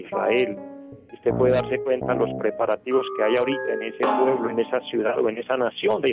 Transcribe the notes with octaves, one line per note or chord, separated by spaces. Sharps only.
G3
C#4
G#5
A#1
G#4
C2
D#5
G4 D6 D#6
C5 A5 E6
G4 G#6
A4
D3 G#3 C4 C#5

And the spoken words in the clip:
Israel, usted puede darse cuenta los preparativos que hay ahorita en ese pueblo, en esa ciudad o en esa nación de